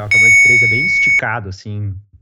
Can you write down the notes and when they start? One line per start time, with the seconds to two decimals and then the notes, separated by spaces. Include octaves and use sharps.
0.11 C#7